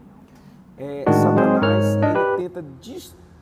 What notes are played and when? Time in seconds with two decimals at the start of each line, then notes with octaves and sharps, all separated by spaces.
1.06 A2 D#3 G#3 D4 F#4
1.36 F#3 G#3 C4 G#4 C5
1.62 G#2 A#4 C#5 F6
2.02 D4 D#5
2.15 G4 B4